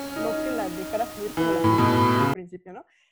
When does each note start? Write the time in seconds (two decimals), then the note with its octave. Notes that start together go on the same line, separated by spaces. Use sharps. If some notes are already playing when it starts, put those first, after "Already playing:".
Already playing: C#4
0.16 D#4
1.37 E3
1.64 A2
1.78 B2
2.18 C#3